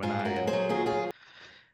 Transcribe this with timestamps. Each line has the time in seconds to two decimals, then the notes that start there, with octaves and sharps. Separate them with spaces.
0.03 G#2 F4 G#4
0.19 G#2
0.25 F#4 A#4
0.36 F#3
0.47 G#4 C5
0.53 F#3
0.69 D#2 F4 G#4
0.86 F4 G#4